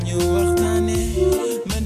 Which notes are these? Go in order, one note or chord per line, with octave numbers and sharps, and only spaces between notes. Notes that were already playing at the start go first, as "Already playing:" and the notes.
F4
F4 F#4 D5
A#4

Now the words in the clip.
ñu waxtaane man